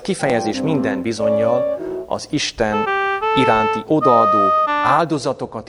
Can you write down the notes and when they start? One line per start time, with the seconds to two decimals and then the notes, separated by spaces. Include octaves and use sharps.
0.19 A#2 F3 F4 G5
0.53 G2 C4
1.19 C#4 C#5 D5
1.78 A2 D#3 E3 D#4 E4 F#4
2.72 A4
2.86 G4
3.22 A4
4.02 D#5
4.67 D4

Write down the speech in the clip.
kifejezés minden bizonyal az Isten iránti odaadó, áldozatokat